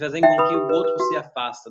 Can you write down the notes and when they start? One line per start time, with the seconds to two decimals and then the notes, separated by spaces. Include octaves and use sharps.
0.23 D#4 E5 G5
0.38 B4 B5 D#6
0.54 G4
0.69 B4
0.84 B4
1.00 F#4